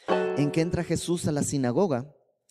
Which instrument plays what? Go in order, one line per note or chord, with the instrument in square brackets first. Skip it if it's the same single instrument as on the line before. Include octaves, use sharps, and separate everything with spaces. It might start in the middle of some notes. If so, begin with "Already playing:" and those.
[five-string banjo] F#3 F#4 A4 D#5 A5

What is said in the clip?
en que entra Jesús a la sinagoga